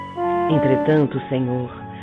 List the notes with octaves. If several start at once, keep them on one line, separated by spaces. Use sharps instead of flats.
F4
D4